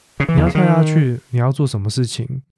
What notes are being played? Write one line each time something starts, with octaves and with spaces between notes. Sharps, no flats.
C#3
E3
E2
C#3
D#3